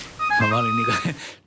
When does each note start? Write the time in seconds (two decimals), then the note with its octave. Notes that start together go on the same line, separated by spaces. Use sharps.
0.20 D#6
0.30 G#5
0.41 C5
0.51 D#6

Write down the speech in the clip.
Mä olin niin kuin,